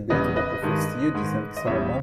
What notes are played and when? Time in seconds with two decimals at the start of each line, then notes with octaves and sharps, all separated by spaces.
0.10 E2 C#3 G3 B4 D#5
0.36 B4 D#5
0.62 G2 D#3 G#3
1.14 G#2 D#3 G#3
1.57 D#5
1.67 E2 C#3 G3 C#5 E5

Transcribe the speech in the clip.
dentro da profecia, dizendo que Salomão